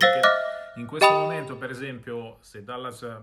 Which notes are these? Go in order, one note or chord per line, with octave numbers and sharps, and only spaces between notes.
C5 F5 E6 A6 A#6 G7
D#5 E5 D6 F6 F#6 A#6
G4 D#5 G5 B5 D#6 F7